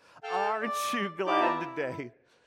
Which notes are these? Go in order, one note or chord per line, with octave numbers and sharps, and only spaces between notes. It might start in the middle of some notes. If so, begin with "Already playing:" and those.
A4 F5 G5 A5 F6 G6
D5
D#4 E4 G4 D5 D6 G6
B3 F4 D5 E5 A5 A#5
E4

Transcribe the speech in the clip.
aren't you glad today